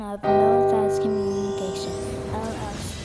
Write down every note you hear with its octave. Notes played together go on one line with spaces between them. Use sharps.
G1 G4 D#5 G5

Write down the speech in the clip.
of No Silos Communication, LLC.